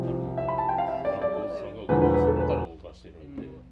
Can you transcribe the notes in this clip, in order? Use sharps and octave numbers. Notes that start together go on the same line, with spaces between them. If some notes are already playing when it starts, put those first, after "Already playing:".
Already playing: C2 C3 F3
E5
B5
A5
G5
F5
E5
D5
D5
E1 E2 D3 F3 B4
B4
B4
A4
B4